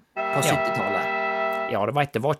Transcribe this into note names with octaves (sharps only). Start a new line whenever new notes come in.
G3 A#3 E5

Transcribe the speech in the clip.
på 70-tallet. Ja, du veit, det var